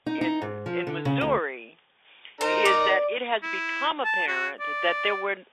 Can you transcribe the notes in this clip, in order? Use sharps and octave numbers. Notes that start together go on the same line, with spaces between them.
D#4
D#4
G#2
F3
D3
C#3
D2
D#4 A#4 C5 A#5
D5
E4
A5
F#4
D5